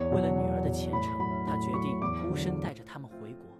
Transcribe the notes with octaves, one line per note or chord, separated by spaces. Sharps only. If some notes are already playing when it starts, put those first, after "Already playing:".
Already playing: E2 C#5
B2 F#3
E2
B2 F#3
A2 B5
F#3 B5
A2 B5
F#3 C#6
E2 D6
D3 F#3